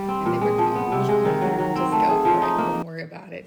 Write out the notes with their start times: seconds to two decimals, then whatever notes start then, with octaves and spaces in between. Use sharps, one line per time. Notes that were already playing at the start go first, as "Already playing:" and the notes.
Already playing: G3
0.08 C4
0.25 A#2
0.41 G#3
0.58 F3
0.75 B3
0.92 C3
1.09 G#3
1.25 D#3
1.41 F#3
1.59 F#3
1.76 C4
1.92 A3
2.09 G#4
2.25 F3
2.42 D#4
2.58 A#3